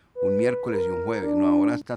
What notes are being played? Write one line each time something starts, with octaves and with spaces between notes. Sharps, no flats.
B4
A#4
D4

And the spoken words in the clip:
un miércoles y un jueves, no, ahora está